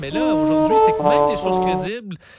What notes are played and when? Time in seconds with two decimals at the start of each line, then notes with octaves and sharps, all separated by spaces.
0.12 D#4
0.70 A4
0.99 D3
1.43 F#3